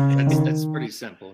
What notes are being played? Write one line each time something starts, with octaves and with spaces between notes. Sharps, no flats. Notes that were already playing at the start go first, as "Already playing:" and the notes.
Already playing: C#3
D#3